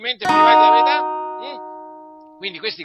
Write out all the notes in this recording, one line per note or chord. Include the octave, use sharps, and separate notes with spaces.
D#4 F#4